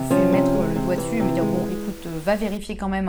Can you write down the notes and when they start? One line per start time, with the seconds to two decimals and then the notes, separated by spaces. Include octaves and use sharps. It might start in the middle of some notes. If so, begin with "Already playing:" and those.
Already playing: C3
0.10 F3 C#4
0.32 C3
0.54 G#3
0.75 C3
0.98 E3
1.20 C3
1.41 G#3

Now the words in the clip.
fait mettre le doigt dessus et me dire bon écoute euh, va vérifier quand même